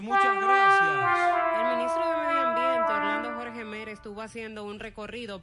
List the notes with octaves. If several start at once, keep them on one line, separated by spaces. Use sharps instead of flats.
G4
G4
F4
E4
E4
E4
D4